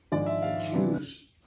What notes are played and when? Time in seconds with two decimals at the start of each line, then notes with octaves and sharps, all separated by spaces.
0.12 G#1 G#2 F3 G#3 D4 D5
0.26 E5
0.42 F5
0.73 C3 E3 B3 D4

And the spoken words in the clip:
the Jews